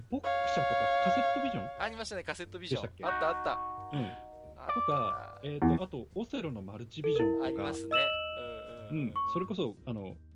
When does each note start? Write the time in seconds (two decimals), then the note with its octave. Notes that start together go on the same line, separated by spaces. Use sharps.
0.24 C#5 F5
3.04 D#4 F#4
4.68 D5
5.62 E2
7.04 A4
7.16 E4 A#4
7.91 D#5 E6 E7 F#7
9.16 C#6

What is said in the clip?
ポック社とかカセットビジョン？ありましたね、カセットビジョン。あったあった。うん。とか、えっ、と、あと、オセロのマルチビジョンとか。ありますね。うんうんううんん。それこそ、あの、